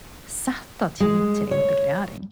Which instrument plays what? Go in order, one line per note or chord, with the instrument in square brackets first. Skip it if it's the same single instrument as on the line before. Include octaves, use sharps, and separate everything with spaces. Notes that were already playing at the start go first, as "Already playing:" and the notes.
[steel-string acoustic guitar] G#3
C#5